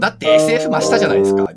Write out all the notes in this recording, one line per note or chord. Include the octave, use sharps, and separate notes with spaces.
D#3 D#5
D#3
G2 C5
G2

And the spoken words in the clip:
だって SF 真下じゃないですか。